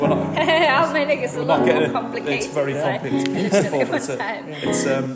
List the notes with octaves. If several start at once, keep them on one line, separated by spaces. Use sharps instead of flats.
F#2 D#3 G#3 C#4
B2 A#3 C#4 F#4
C#3 F#3 C#4
C#3 F3 B3 D#4 G#4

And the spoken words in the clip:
We're not. Almenic is a We're lot getting more it. complicated. It's very complicated. It's beautiful, but it's, One a, time. it's um.